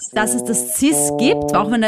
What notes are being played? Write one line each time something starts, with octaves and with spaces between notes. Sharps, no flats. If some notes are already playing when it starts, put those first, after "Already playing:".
B2
D3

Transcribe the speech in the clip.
dass es das Cis gibt, auch wenn da